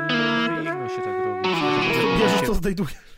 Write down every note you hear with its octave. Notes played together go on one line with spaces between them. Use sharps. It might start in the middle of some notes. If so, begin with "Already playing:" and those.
Already playing: E4
B3
A#3
E4
F#4
F#3
E3
D3 F#4
E3
A#4
C#3
G2 B4
F#2